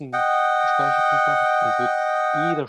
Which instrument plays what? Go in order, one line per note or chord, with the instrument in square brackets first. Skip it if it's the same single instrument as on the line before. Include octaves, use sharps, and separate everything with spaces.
[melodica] D#5 F#5 G5